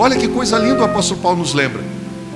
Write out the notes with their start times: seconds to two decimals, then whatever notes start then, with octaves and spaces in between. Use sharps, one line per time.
0.16 C4 F#4 G#4
0.53 D#5